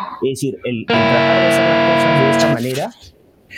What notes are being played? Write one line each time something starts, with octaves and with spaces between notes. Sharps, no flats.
A#3 E4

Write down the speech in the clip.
Es decir, el, el tratar de hacer las cosas de esta manera